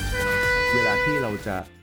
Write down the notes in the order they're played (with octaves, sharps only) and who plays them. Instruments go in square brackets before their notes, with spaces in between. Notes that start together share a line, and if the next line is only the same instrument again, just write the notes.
[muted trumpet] B4